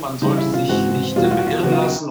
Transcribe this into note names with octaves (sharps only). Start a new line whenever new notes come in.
C#3 E3 G3 D#4
E4
F4
G#2 E3 G#3 C4 F#4
E2 B2 G3 F4
F#4
F4
F#4
F4
C#3 F#3 B3 F#4
F4
F#4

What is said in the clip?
man sollte sich nicht äh, beirren lassen